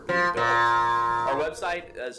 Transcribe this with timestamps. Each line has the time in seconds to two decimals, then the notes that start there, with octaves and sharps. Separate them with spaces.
0.09 F3
0.37 A#2